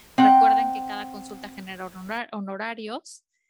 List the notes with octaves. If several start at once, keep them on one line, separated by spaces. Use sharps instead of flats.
C4 F#5 G5